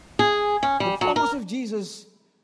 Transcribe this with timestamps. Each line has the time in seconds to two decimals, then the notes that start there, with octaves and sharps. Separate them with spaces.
0.19 G#4
0.63 C#4
0.80 G3
1.01 F#3
1.16 A#4